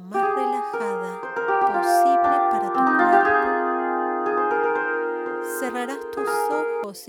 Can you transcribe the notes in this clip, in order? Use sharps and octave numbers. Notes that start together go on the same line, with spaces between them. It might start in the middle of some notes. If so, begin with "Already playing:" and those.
G4
G#4
A#4
C5
A#4
G4
G4
F4
D4
C4
D#4
F4
G4
G#4
G#4
C5
A#4
A#4
C5
C5
G#4
A#4
A#4